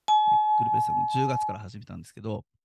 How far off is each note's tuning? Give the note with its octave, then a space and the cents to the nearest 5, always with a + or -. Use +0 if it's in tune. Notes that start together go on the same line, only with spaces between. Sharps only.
G#5 +45